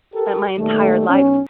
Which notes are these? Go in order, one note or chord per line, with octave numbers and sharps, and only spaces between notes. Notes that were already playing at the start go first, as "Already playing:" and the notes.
G4 A4 A#4
D#2 B2 G3 A3
B1 C#4